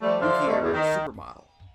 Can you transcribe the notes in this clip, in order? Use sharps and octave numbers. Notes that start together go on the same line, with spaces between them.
F3 G3 A3
D3 F3 C5 D5 E5 F5
G2 D3 D#3 G3 A3
E2
D#3